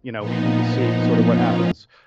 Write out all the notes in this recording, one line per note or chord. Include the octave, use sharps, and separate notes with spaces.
A#2 F3 B3 D#4
C#4 F4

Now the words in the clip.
You know, we need to see sort of what happens